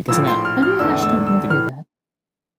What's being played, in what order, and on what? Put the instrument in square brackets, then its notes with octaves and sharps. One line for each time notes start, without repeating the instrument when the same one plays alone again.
[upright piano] A#1 A2 F3 E6
C6
F6
F6
E2 D3 A3 D4 E6
E6
E6
A2 E3 F6